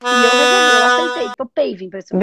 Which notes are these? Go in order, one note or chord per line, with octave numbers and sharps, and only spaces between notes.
B3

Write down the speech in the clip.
E eu resolvi, eu aceitei, topei vim pra esse mundo.